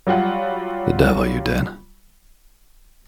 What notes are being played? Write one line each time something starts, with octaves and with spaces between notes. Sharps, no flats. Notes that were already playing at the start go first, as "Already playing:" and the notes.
F#3 G3 F4 F#5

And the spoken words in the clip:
The devil you did.